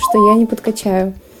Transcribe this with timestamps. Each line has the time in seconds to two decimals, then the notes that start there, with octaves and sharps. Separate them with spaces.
0.02 C6
0.09 F5
0.15 C6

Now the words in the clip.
что я не подкачаю.